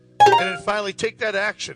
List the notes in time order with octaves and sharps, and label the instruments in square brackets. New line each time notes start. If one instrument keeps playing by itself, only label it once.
[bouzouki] G#5
G4
A#5
F5